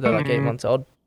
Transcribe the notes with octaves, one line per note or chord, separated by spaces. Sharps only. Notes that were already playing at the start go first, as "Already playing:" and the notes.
A3
E3
D3
C#3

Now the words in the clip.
They're like eight months old.